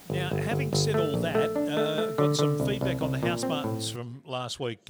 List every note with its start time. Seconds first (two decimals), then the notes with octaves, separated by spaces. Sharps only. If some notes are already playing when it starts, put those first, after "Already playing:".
0.10 G1
0.31 G1
0.51 G1
0.73 G1
0.94 A3
1.14 A#1
1.35 A3
1.56 D4
1.77 A3
1.98 A3
2.18 D3
2.39 D3
2.60 C2
2.81 C2
3.01 C2
3.23 A#2
3.43 C4
3.64 A2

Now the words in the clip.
now, having said all that, uh, got some feedback on the Housemartins from last week,